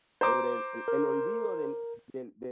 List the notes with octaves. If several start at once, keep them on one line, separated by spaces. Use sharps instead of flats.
C5 A#5 D6
A#4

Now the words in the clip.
sobre el, olvido del, del,